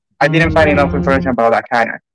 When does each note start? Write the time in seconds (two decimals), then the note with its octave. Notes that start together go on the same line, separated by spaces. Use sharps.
0.22 D#3
0.43 E1 E2 G2
0.58 F#2 G4
0.75 F3
0.89 E2
1.06 F2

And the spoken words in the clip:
I didn't find enough information about that kayak.